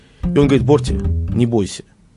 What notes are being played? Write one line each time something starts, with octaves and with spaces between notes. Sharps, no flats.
F3
G2 D3
E2 B2
C#2 G2
E2
G2 F3